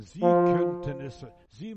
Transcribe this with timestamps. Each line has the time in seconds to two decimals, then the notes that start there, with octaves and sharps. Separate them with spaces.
0.22 F3